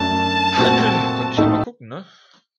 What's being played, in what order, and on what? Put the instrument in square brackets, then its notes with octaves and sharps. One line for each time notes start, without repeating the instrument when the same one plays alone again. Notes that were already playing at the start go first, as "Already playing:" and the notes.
Already playing: [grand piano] F#2 F#3 A3 D4 [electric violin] A5
[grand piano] A#2 A3 C4 F#4 A#4
A2 A3 D#4 A4